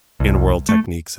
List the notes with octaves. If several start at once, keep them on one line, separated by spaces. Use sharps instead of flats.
C2
A3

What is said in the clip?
in world techniques